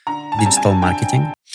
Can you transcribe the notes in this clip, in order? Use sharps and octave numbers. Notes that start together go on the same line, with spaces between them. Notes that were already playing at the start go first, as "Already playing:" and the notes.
D3 A#5
A5
G#5
G3 C4 A5
G#5
D3 G5